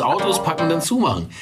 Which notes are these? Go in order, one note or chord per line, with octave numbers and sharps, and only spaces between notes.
C#3 G3 A#3
C3 G3 C4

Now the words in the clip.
Autos packen und dann zumachen.